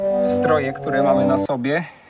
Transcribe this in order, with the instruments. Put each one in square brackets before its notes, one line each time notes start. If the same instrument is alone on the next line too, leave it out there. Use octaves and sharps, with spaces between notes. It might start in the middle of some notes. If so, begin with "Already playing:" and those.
Already playing: [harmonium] G3
B3
G2
G2
C#3
C#3
G3
G2
D4